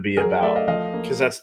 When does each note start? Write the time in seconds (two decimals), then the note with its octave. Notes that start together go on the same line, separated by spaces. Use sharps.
0.17 F#3 G#4 A#4
0.42 A3 D5 E5
0.56 D#5 F5
0.68 F3 D#5 F5
0.94 A#3